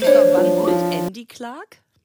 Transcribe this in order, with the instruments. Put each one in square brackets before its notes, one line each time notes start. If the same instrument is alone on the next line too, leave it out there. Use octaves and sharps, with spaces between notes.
[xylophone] C5
[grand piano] D4 [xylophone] C#5
[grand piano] F3
F3